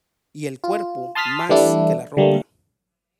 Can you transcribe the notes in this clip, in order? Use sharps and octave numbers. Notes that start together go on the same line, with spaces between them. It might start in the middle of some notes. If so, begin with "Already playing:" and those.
F4
A5 C6 D#6 F6 A6 B6
E3 G3 A3 D4 E4
D3 G3 A3 A#3